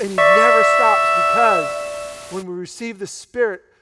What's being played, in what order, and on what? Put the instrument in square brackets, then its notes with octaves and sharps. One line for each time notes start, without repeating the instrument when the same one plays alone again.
[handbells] D5 C#6 B6 [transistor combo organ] E5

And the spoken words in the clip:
And he never stops because when we receive the Spirit,